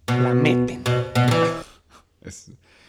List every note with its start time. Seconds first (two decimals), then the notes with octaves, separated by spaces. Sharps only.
0.08 B2
0.86 B2
1.15 B2
1.28 D3
1.31 E3